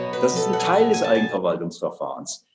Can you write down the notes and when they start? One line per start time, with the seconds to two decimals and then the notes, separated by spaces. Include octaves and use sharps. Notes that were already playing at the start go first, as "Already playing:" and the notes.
Already playing: B2 F#3 B3 C#5
0.13 B4
0.36 A4
0.53 F#5
0.59 G#5
0.94 G#5
1.04 A5
1.15 G#5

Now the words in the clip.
das ist ein Teil des Eigenverwaltungsverfahrens.